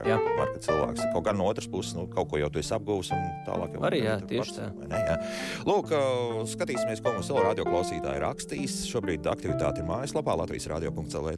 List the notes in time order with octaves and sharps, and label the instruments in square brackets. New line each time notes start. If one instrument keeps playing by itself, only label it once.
[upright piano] G4
A4
A#4
[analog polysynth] A2 [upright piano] C5
[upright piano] D5
[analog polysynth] A#3
[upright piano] E5
[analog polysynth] A2
F3
D3
D4
[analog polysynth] D3 [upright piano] G5
[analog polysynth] A3
G3
F4
[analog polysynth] G3 [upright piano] E5
[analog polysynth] C4
A2
A3
[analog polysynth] A2 [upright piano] E5
[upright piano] D5
[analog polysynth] F3
[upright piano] A#4
[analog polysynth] G3 [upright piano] F4
[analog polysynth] A4
G3
D4
[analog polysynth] C3 [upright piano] E4
[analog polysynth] A3
C3
E3